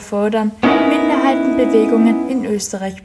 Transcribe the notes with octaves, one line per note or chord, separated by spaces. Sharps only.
B3 C#4 D#4 E4 A#4 B4